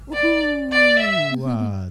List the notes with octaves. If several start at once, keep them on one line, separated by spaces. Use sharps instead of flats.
D5
D5
E5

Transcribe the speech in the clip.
呜呼 哇！